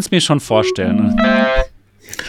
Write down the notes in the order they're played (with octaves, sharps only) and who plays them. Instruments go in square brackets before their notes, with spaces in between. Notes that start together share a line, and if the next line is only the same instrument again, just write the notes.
[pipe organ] F#4
G#3 A#3
[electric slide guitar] C5 E5